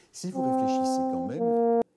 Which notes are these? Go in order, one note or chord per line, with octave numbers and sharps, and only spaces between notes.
C4
A#3